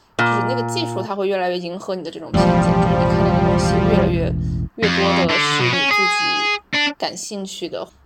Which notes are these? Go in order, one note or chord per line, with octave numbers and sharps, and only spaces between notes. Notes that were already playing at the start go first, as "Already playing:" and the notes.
A#2
E1 A1 A2 F3 G3
F2
D3
B2
C#4
G#4
D4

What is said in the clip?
就是那个技术它会越来越迎合你的这种偏见，就是你看到的东西越来越越多的是你自己感兴趣的，